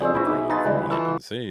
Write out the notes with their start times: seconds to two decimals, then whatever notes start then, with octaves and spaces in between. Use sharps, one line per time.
0.01 F2 G3 G#4 C5 E5
0.14 E1 A#2 E4 F#4 B4 E5 B5
0.26 B1 D#4 E5 D6
0.50 F3 D#4 B4 D#5 G#5 A6
0.65 C#3 E3 G3 G#3 B5
0.91 E3 A4 A5